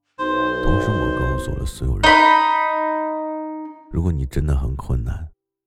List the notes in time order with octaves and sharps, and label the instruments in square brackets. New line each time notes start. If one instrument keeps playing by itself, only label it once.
[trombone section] B1 [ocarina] D#4 [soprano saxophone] C5
[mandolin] D#4 B5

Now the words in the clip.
同时，我告诉了所有人：如果你真的很困难，